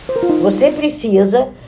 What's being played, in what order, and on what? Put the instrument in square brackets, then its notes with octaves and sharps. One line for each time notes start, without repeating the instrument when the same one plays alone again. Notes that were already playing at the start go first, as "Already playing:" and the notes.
[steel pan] C5
A#4
F4
D#4